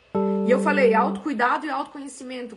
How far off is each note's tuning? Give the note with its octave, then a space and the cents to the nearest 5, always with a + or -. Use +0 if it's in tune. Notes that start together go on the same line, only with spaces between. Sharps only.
G3 +0 A4 +0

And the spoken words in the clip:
E eu falei, autocuidado e autoconhecimento.